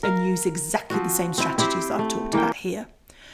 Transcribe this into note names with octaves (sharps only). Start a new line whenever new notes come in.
A#4 F5
F3 C4 F#4
C4 E4
C4 E4 G4 C5
A3
E3 A#3 A#4 G5